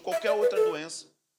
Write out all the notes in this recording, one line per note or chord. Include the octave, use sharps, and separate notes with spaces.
E5
D5
B4
A4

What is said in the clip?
qualquer outra doença,